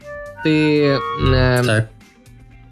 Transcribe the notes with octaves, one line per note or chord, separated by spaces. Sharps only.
D5
A#5 F#6 G6
A#4 C#6 D#6
F#1